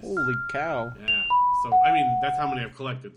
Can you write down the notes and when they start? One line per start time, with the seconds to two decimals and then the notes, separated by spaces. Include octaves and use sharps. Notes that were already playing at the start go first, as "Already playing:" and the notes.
0.17 F6
1.08 F7
1.30 B5
1.72 F#5